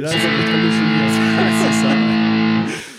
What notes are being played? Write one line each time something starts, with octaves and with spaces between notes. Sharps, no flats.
E3 A3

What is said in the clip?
là, ce qu'on c'est- est en train de se dire. Ah, c'est ça, ouais.